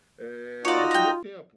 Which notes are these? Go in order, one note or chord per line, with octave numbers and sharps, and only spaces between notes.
D#4 F4 F#4 C#5 D5
G5 A#5